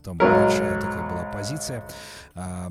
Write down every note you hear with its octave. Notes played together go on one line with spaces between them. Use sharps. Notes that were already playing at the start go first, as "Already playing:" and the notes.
B1 G#2 F#3 A#4